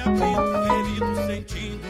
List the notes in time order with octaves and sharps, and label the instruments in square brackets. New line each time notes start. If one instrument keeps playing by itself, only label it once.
[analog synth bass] G#3 [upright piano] F#4 F#5
[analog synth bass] F#3 [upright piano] G#4 G#5
[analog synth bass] G#3 [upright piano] D5 D6
[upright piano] D#5 D#6
B4 B5
A#4 A#5
D5